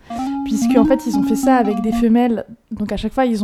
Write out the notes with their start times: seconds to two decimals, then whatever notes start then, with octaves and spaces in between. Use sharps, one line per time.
0.10 A#3
0.19 C4
0.27 C#4
0.62 A#3
0.70 C4
0.77 C#4
0.85 D#4
1.13 C#4
1.43 C4
1.65 C4
1.71 A#3
1.92 A#3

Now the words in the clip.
puisque en fait ils ont fait ça avec des femelles, donc à chaque fois ils